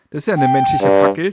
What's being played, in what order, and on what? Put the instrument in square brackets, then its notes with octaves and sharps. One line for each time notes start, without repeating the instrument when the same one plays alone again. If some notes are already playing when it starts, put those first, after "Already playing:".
[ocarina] G5
[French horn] G2 [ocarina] D5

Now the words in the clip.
Das ist ja eine menschliche Fackel.